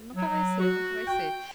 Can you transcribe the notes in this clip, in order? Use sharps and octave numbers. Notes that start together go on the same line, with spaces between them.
F#3
F#4
G5